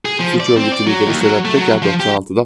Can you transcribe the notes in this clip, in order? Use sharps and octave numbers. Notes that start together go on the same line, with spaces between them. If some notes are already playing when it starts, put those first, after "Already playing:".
G#4
F3
D5
C4
D5
F#3
D#2
F#3
A3
F#3
F3
G4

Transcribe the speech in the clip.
Suç örgütü lideri Sedat Peker 96'da